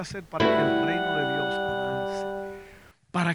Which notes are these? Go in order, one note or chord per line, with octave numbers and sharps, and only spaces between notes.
G3 A3 E4 F#4 B4 F#5